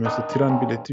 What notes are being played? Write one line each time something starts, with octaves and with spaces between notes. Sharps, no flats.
D#3 B3 D4 D#4
A#5
G2 C4 C#4